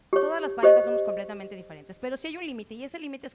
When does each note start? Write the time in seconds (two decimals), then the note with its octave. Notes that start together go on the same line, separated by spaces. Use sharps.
0.13 G4 C#5
0.63 G4 C5 D#5